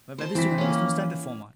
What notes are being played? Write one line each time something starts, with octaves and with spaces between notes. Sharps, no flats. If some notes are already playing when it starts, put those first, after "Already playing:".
C5 A5
E3 C4 B6
A#3 C#4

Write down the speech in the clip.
Wer, wer bist du denn? Du bist nur ein Stunt-Performer.